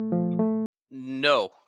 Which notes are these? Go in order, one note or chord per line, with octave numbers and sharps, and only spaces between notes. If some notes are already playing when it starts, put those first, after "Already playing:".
Already playing: A3
F3
A3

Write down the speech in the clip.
No.